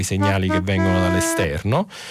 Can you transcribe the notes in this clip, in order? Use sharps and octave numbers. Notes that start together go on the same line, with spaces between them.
D4
D#4
E4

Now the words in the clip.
i segnali che vengono dall'esterno.